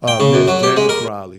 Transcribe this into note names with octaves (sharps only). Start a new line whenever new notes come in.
G5
C#3
F#2
F#3
G4
G#3
A#4